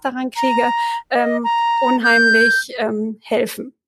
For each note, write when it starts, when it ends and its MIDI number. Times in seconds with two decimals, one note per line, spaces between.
0.36 0.97 82
1.14 1.37 75
1.44 1.96 82
2.04 2.59 91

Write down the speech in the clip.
daran kriege, ähm, unheimlich ähm, helfen.